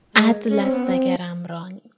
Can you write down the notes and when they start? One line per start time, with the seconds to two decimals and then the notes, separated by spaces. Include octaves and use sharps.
0.15 G#3
0.50 C#4
0.61 C4
0.72 B3
0.83 C4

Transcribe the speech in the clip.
عدل است اگرم رانی.